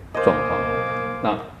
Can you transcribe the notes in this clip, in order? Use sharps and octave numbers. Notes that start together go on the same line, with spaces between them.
B1 A#3 C5 D#5 F5 G#5 D6